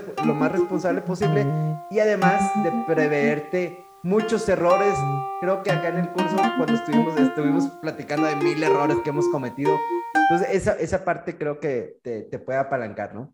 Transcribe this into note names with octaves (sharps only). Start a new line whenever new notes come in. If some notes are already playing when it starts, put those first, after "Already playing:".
G4
A#3 G#4
C4
F4
D#4
C#4
F3
D#3 F4
C#3
D#3
F3 G4
G3
G#3
A#3
C4
A#3
F4
G4
C#3
D#3 F4
F3
G3 D#4
G#3
G4
A#3 F4
C4
A#3 F4
A#3 D#4
C4 F4
C#4
D#4 G4
F4 G#4
G4 A#4
D#4
F4
F4
G4 A#4
F4
D#4 G5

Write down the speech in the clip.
lo más responsable posible y además de preveerte muchos errores. Creo que acá en el curso, cuando estuvimos, estuvimos platicando de mil errores que hemos cometido, entonces, esa, esa parte creo que te, te, puede apalancar, ¿no?